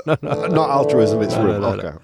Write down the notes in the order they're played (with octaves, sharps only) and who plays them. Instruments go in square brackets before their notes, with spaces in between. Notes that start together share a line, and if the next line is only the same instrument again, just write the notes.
[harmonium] A2 E3 A3 [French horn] D3
[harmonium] A2 E3 A3 [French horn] D3
[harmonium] D3 F#3 C4 E4